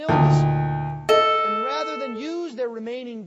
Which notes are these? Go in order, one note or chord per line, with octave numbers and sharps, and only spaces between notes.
D2 A#2 D#3
A4 D#5